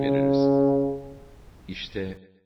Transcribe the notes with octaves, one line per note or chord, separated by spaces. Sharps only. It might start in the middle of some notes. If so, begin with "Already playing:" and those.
Already playing: C#3